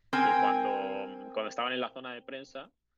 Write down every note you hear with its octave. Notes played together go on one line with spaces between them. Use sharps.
C4 A#4 G5 G#5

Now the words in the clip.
que cuando, cuando estaban en la zona de prensa